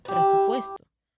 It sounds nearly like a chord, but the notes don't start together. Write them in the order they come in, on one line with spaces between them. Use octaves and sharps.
B4 G4 E4